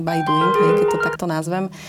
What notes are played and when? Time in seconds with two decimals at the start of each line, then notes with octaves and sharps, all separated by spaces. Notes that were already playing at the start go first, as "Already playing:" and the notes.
0.08 G5
0.27 C6
0.41 A#4
0.55 G#4
0.69 B4
0.88 A#5
1.00 F6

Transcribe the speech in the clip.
by doing, hej, mm-hmm. keď to takto nazvem.